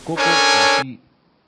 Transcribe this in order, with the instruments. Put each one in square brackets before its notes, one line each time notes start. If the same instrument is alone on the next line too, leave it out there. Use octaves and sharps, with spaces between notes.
[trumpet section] C#4 D4 A4 A#4 C#5 G#5